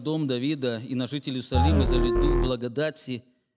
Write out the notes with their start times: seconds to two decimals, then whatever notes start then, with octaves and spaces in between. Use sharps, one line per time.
1.54 E2 G#5
1.70 G#3
1.85 D#1 F4
2.15 E1